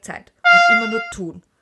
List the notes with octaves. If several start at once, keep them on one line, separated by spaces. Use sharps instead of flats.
F5